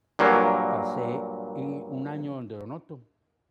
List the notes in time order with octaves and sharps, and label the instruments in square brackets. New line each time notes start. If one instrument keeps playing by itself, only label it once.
[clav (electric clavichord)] G2 A#2 F#3 A#3